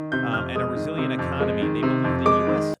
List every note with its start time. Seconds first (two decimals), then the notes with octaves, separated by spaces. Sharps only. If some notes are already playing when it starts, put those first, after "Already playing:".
Already playing: D#3
0.12 C3 G6
0.33 F2 F6
0.55 G#3 D#6
0.76 D#3
0.98 C3
1.19 F2
1.40 G#3
1.61 D#3
1.83 C3
2.04 F2
2.25 G#3 D6
2.47 D#3